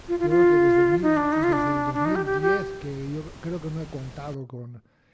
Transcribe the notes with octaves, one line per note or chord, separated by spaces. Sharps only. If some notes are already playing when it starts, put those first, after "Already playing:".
F4
F4
F4
D#4
D4
D#4
F4
D4
D4
D#4
G4
G4
G4